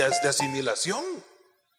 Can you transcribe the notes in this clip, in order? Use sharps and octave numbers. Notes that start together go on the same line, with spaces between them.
F5
A5